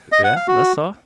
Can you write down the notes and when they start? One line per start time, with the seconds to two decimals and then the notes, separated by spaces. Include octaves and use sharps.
0.12 D#5
0.24 F#5
0.36 F5
0.48 F#4